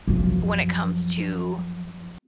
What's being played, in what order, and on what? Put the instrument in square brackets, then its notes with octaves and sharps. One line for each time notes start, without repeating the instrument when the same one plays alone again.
[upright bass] F#2 F3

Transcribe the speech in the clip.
when it comes to